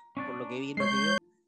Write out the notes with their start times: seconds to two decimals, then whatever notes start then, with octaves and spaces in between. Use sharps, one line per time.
0.17 C#4 D4 D5
0.77 G#3 C#5 G6 C7